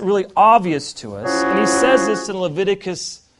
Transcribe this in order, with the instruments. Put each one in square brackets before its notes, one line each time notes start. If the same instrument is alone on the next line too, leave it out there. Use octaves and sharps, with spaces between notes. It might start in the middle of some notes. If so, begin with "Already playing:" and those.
[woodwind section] F3 F#3 C#4 E4 F#4 G#4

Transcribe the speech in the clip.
really obvious to us. And he says this in Leviticus